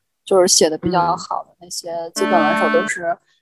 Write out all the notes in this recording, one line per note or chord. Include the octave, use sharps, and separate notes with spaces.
A3 D4